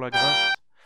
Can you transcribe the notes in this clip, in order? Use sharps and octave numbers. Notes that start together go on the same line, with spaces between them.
G3 A#3 F4 G5